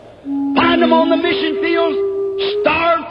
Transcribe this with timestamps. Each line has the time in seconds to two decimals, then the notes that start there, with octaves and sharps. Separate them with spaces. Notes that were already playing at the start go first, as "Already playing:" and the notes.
0.25 C#4
0.57 C4
0.79 B3
1.00 C#4
1.23 G4
2.51 G#4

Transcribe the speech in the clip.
Find them on the mission fields, starved